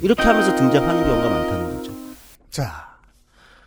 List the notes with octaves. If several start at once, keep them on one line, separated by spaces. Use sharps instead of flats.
C4 D#4 F4 A#4 D#5 G5